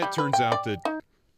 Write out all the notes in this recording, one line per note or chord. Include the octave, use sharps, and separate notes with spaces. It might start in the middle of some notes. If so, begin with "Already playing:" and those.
G3
B4
G5
D5
D#4